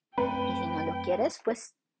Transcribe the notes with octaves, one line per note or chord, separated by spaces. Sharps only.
F#2 A3 C4 B4 G5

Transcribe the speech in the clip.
Y si no lo quieres, pues